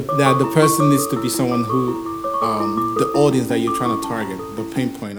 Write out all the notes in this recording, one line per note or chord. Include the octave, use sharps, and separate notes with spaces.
C#5 D6
A4 C#6
E4 A#5
E4 C#6
C#5 D6
A4
E4 E6
E4
C#5 D6
A4 C#6
E4 A#5
E4 D6
C#5 D6
C#6
A4 D6
E4 D6
E4 D6
A4
E4
C#4
C#4
A4 D6
E4 C#6
C#4 A5
C#4 A#5
A4
E4
C#4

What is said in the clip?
that the person needs to be someone who. Um, the audience that you're trying to target, the pain point,